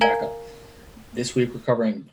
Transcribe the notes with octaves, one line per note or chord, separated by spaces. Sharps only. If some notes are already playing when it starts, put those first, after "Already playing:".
A#4 F5 G#5 A#5 G#6 G7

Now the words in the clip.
back up. This week we're covering